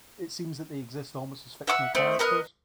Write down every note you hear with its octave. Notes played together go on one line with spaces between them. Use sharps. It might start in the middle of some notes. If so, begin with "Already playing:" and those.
E5 F#5 D6 E6
A3 C4 D#5
B3 A#4 D#5 F#6